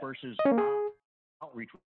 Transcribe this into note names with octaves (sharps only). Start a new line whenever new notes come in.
D#5
C#4
A#3
G#4